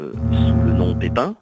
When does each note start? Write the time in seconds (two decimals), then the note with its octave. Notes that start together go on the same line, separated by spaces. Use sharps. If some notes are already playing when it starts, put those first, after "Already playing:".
0.16 D#2 A2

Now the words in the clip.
sous le nom Pépin.